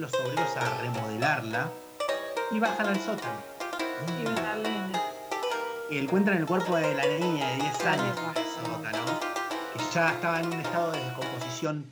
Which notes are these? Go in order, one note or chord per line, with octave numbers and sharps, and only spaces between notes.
C5
B4
F3 A3 C#4 G#4 A#4
A#4
G4 A4
C#3 F#3 C#4
D5 E5
F#3 B3 D#4
D5
E3 G3 C#5 D#5
A#4 C5
D3 F3 A3 F#4 G#4
F4
E4 F#4
F#4
D#3 G#3 C#4 F4 G4
F4 G4
F4
D#3 G3 C4 E4 F#4
E4 F#4
F4
C3 E3 A3 E4 F#4
E4 F#4
C3 D#3 G#4
G4 A4
B4
D#3 G3 A#3 A#4
F#3 A#3 D#4
A4
A#4
C#3 F#3 B3 D#4
B4
A#4 C5
B4 C#5
F#3 B3 D#4 A4 B4
G#4 A#4
F#4 G#4
G#4
B2 F#3 B3 F4 G4
E4
D#4 F4
D#4 F4
F#3 A#3 D#4 E4
D#4
C#3 E3 G3 A#3 E4
D#4 F4
F4 G4
F4 G4
C#3 E3 A3 C4 E4 F#4
D#4 F4
D3 F3 A3 F4 G4
F#4
F4
E4 F#4
C#3 F3 G#3 C#4 D#4 F4
E4 F#4
B2 G#3 C#4 E4 F#4
E4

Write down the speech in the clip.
los obreros a remodelarla y bajan al sótano. Y ven al nene. Y encuentran el cuerpo de la niña de 10 La años nena, en el perdón. sótano, que ya estaba en un estado de descomposición